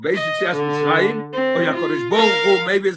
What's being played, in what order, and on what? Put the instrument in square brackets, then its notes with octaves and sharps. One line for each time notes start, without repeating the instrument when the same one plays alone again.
[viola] D#5
D3
C4
F4
A#4 F5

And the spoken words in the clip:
באיס יציאס מצרים, או יקודש ברוך הוא מביס